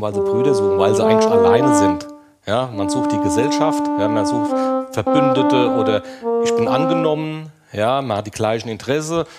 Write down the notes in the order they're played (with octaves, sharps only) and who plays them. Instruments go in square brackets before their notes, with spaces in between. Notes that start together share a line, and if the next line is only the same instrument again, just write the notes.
[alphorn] G3
A3
A#3
D4
D4
C4
C4
D4
C4
A#3
C4